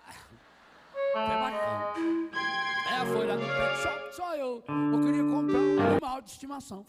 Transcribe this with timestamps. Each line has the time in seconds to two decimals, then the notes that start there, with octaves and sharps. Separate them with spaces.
0.96 C#5
1.15 A3
1.51 G#3 D#5
1.95 E4
2.34 G5 C6 G#6
2.99 F#2 C#3 F#3 A#3
3.37 G#4 C#5 D5 F5
4.69 D3
5.48 G4
5.79 B1 G2 A#4